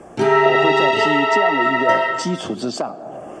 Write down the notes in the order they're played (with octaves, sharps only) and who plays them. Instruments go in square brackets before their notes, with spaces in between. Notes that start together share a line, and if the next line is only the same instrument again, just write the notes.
[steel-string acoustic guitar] D3 G4 G#4 [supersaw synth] E5 A#5
[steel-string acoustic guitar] G#4 A4
C5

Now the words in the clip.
我会在基于这样的一个基础之上，